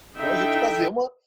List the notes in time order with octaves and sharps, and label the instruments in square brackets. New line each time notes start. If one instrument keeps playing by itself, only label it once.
[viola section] D3 D#4 E4 E5 G5